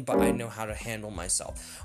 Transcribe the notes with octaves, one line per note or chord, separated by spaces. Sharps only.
D3 G3 A#3 C#4